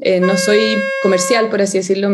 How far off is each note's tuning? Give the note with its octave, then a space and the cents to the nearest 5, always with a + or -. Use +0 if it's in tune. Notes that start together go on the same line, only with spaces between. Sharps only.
C#5 -45